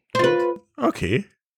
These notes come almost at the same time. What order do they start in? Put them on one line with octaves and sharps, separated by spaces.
C5 F4 B4